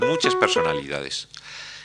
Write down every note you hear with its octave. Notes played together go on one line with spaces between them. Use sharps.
B4
F#4
B4